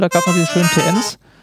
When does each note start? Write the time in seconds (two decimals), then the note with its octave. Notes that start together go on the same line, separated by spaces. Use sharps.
0.12 C5
0.27 E5
0.49 D4
0.62 D#4
0.78 A4
0.94 G#3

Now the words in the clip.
Da gab es noch diese schönen TNs.